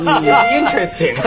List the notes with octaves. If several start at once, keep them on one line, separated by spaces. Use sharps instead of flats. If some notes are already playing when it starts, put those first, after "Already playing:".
F5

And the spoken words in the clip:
也是 interesting。